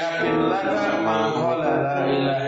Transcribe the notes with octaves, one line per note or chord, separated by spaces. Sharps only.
F2 B2 A#3 A4
C2 G#2 C#3 D4
A2
B2
F2 D#3
C#3 F3 C4 F#4